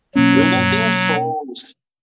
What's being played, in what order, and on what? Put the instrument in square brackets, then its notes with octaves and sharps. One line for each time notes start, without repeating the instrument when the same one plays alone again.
[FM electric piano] B2 A#3 C#4 [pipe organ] F#3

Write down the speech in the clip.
Eu não tenho solos